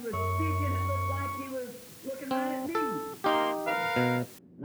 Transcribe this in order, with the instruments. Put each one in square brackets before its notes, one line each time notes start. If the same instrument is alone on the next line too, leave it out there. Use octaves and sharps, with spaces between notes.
[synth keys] F#2 [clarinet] C#6
[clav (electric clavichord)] C4
A4
[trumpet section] A#3 A#4 C6 [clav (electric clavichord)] D#4 G4
[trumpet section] A#4 B4 F5
[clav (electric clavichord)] B2